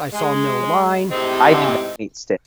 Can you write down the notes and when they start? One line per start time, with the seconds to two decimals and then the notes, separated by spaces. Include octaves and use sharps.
0.12 G#3
1.10 A2 C3 G#3 C4 D#4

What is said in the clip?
I saw no line. I did Uh, not meet Stitch.